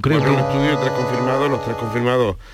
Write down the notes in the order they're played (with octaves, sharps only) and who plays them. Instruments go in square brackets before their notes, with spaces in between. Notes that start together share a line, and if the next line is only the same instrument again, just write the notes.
[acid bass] C#3 [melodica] D4 G#4 D#5 [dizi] B4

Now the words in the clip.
Creo Cuatro en que... estudio y tres confirmados. Los tres confirmados,